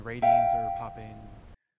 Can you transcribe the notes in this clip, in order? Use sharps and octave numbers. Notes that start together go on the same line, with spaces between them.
E5 F5 G5